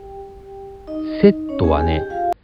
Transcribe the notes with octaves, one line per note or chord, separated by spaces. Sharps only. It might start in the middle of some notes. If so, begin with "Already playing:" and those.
Already playing: G4 G5
D#4 D#5
C#4 C#5
G#4 G#5
G4 G5
G4 G5
F4 F5